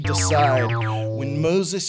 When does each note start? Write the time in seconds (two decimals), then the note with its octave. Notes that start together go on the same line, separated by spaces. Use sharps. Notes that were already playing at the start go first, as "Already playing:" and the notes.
0.04 G2
0.18 F#2
0.30 G2
0.39 A2
0.44 A#2
0.57 A2
0.69 A#2
0.81 A2